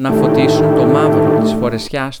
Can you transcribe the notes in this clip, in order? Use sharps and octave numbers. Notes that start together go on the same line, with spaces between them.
A2 D#3 A3 D4 E4 G4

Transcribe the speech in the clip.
να φωτίσουν το μαύρο της φορεσιάς